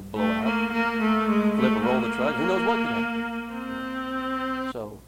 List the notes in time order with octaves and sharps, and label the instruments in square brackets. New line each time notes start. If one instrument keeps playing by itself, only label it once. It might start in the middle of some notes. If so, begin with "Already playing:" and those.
[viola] A3
A#3
A#3
A3
G#3
A3
A#3
C4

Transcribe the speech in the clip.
blowout flip or roll the truck. Who knows what could happen? So